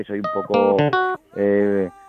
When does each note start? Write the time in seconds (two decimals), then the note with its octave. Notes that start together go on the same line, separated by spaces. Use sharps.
0.24 D#5
0.54 A#3
0.79 D3
0.93 F#4